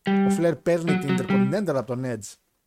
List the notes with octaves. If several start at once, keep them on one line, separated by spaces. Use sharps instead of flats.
G3
F#3
F#3
G3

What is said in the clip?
Ο Flair παίρνει την Intercontinental από τον Edge.